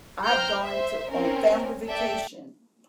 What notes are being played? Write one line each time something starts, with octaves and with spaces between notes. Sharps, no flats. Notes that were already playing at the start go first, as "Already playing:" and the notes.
C5 G5 A#5 F6 G6
C5 E5
C4 C#4 A#4
A4 D5 E5 G5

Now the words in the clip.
I've gone to on family vacation.